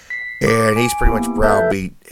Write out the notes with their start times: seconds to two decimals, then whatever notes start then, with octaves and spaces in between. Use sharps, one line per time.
0.10 B6 C7
0.47 D6
0.74 G#5 D7
1.04 A#3 B3 E4 G4
1.43 A4 B4 E5 A5 F#6 G6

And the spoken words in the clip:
and he's pretty much browbeat